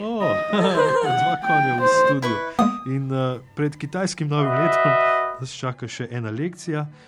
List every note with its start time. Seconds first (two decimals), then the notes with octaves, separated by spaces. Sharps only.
0.22 D#5
0.74 C5
1.05 F#5
1.45 G5
1.82 C5
2.22 E4 B4 C#6
2.59 G#3 A#3 B3 D#6
4.40 F#4 B4 D#5 E5